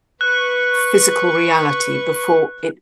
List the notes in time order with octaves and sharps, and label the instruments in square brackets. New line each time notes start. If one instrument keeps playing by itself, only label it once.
[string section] B4 C#6 [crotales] F#6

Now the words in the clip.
physical reality before it